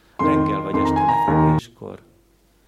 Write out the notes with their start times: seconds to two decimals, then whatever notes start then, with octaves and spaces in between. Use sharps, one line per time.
0.19 F2 D#3 C6
0.73 F2 D#3 C6
0.85 A#5
0.96 G#5
1.08 A#5
1.27 D#2 D#3